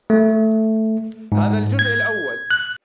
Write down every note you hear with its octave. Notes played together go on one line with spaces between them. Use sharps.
A3
G#2
G#6
F#6